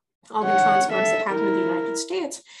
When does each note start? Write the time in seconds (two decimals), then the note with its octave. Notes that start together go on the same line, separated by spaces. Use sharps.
0.42 C#5 F#5
0.92 A4 E5
1.31 E4 A#4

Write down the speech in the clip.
organ transplants that happen in the United States